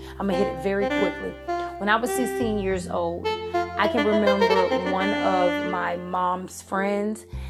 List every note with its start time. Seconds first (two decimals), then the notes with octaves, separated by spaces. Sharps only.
0.32 C4
0.81 C4
0.90 D4
1.48 F4
2.07 G4
3.25 A4
3.54 F4
3.83 E4
3.97 D4
4.12 E4
4.27 C5
4.41 A#4
4.50 A4
4.55 A#4
4.71 C4
4.86 D4
5.00 D4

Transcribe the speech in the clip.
I'm to hit it very quickly. When I was 16 years old, I can remember one of my mom's friends